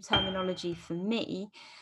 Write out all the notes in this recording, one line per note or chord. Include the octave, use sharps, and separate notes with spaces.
G7